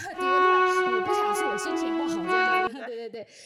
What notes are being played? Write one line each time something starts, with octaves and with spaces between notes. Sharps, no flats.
F#4
G#4
F#4
E4
F#4